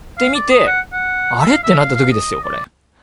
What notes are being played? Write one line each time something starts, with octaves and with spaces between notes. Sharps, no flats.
F5
D5
D#5
F#5
F#5
E5
F5
E5
F5
F5
D#5
D5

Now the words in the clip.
てみて、あれってなった時ですよ、これ。